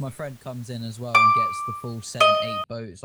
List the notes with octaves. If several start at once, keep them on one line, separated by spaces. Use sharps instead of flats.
D6
D#5